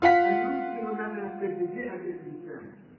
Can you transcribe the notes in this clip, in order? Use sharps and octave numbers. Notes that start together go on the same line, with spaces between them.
F4 F5 F#5 B6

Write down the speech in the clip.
هل يمكن لنا تجزئة الإنسان